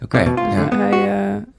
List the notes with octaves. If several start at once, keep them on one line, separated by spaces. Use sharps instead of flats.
C3
B2
F4
D3
B3
F#4